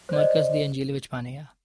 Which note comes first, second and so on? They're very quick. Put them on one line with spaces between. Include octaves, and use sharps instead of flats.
C5 D5 D#5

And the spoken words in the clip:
ਮਰਕਜ਼ ਦੀ ਅੰਜੀਲ ਵਿੱਚ ਪਾਣੇ ਆ